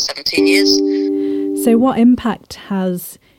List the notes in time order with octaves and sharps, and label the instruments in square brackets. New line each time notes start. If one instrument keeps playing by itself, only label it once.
[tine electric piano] D4 G4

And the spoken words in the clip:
17 years. So what impact has